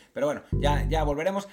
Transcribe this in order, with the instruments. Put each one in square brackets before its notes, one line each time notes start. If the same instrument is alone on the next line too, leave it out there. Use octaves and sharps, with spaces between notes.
[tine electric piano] G1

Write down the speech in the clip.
Pero bueno, ya, ya volveremos.